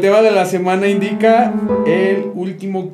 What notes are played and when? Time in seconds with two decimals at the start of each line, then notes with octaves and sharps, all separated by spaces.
0.82 G#3 A3
1.69 G4 B4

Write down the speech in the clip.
tema de la semana indica, el último